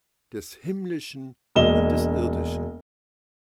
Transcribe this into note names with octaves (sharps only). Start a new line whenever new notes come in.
E1 G#3 A#3 D#5 E7 G7